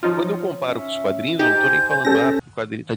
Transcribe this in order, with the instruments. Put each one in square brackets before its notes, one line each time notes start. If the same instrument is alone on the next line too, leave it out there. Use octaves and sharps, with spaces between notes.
[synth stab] F3 D#4 F4 [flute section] C#5
[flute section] C#4 E5
[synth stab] D#4 G4 [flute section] C5 G#5 G6
[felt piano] C#4 A4 [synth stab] A#6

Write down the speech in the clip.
Quando eu comparo com os quadrinhos, eu não tô nem falando, ah, o quadrinho tá